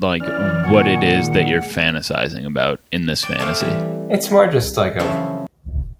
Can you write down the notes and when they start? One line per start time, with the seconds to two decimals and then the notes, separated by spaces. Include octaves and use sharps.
0.20 E3 C#4 D5 F6
0.63 A#2 D#3 F#5 G#5 C#6
1.15 G#3
3.23 D5 G5
3.39 A3 C4 F5 G5
3.60 E3 G3
4.99 F#2 C#3 E3 F3 C4 E4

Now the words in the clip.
like what it is that you're fantasizing about in this fantasy. It's more just like a